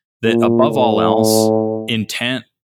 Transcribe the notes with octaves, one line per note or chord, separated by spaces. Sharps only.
A#2
A2